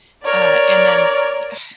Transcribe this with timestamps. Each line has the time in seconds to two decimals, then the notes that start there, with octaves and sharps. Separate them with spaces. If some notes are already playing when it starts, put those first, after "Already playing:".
0.25 A#4 C#5 D5